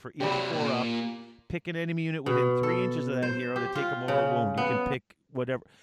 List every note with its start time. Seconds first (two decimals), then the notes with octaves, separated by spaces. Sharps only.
0.20 C3 F#3 G4 D5 B5
0.52 A#2
2.26 B2
2.63 A4
3.23 C5
3.56 G4
3.75 F4
4.08 C#3
4.58 B3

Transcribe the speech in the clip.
For each four up, pick an enemy unit within three inches of that hero to take a mortal wound. You can pick whatever.